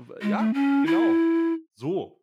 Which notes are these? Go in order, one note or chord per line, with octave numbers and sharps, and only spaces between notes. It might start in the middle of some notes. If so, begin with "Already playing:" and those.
G#3
A3
C#4
E4